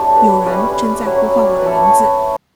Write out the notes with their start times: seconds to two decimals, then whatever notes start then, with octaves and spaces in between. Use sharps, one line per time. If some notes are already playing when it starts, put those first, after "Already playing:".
Already playing: F#3 A3 D4 E4 G4
0.16 B4
0.46 G3 C#4 E4 B4
1.05 F#3 C#4 E4
1.36 D5
1.58 B4
1.66 A3 C#4 E4 A4